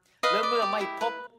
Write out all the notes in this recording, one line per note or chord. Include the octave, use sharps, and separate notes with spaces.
B4 D#5 F5
D5
G4
E4
B4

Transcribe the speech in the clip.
แล้วเมื่อไม่พบ